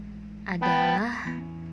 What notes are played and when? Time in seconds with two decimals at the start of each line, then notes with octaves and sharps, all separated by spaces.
0.62 B3 G5 A5 B5